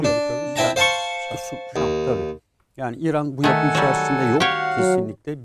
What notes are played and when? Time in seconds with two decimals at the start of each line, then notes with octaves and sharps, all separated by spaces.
0.05 D4
0.56 C4 E4 G5 A5 A#5
0.76 C5 F5 A5 C6 C#6
1.76 D#2
3.44 D#3 A3 A4 F#5 G#5
3.75 F#3 G3
4.40 F#4 G4 C#5 F5 F#5
4.79 F#3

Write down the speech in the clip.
Amerika, Rusya, Yani. Şam. Şam tabii. Yani İran bu yapı içerisinde yok kesinlikle.